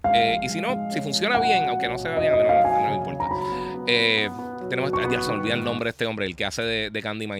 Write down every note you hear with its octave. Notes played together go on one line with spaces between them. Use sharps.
G#3 F5
F3
G#3
G#3
C#4
F3
B2 F#5
F#4
C#4
B2
F#4 D#5
D#5
A#3
F5
F#3 G#5
C#3
C#3
A#5
F#3 B5
B3
B3
B3
B3
B3
F#3
B2
C#6
B3
D#3
G#2